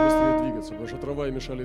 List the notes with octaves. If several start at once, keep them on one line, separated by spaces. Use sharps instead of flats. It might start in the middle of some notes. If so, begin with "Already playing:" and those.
Already playing: D#4